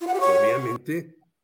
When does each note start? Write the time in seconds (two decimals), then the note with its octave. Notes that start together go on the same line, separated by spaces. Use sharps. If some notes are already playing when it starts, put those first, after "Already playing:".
0.01 F4
0.07 F#5
0.14 G4
0.20 C#5